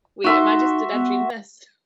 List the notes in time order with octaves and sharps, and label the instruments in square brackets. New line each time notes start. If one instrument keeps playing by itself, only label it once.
[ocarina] D#4 [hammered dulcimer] F#4 E5 C6
[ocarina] B3